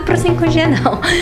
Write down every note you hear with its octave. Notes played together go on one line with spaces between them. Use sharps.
A#2
B2
B2
B2